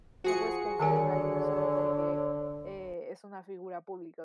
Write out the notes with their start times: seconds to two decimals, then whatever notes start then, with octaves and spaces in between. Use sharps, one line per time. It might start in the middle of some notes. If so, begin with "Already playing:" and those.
0.24 F3 F#4 G#4 C#7
0.80 D3 D#3 A#4 C#5 G#5